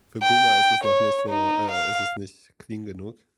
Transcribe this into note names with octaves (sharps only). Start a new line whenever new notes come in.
G5
C#5
D#4
F5